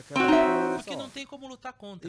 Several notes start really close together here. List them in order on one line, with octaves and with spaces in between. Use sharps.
C4 F#4 C#5 D#4 E5